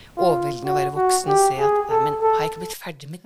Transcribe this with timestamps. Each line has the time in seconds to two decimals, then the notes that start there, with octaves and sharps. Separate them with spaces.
0.17 F4
0.65 F#4
0.96 F#4
1.27 G4
1.59 G#4
1.90 A4
2.21 A4